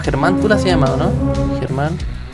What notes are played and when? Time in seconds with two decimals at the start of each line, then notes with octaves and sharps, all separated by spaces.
0.18 F2 C#3 C#4
0.52 C4
0.86 C#2 C3 B3
1.20 C#4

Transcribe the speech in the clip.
Germán Tula se llama, ¿o no? Germán